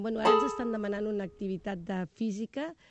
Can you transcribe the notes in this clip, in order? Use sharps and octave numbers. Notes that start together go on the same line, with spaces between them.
G#4 A4 A5 B5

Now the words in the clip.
Bueno, ara ens estan demanant una activitat de física